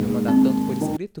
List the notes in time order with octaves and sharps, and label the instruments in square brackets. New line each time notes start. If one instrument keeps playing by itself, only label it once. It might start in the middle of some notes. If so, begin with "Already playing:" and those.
Already playing: [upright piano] G#2 D#3 A#3 [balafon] G#3
[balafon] C4
[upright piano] D#3